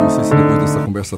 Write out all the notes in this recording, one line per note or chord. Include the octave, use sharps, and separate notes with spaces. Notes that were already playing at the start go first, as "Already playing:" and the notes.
Already playing: D3 A3 C4 D#4
D3